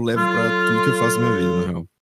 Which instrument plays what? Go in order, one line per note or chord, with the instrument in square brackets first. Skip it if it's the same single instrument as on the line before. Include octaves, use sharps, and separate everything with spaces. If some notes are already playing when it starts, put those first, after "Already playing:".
[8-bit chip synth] F#3 A4 [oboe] F4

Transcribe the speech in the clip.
levo pra tudo que eu faço na minha vida, na real.